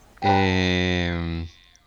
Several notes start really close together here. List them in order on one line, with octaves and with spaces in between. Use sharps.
G5 B4 A5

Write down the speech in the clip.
Eh,